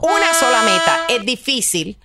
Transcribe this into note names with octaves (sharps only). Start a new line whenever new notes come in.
E4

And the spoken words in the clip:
una sola meta es difícil.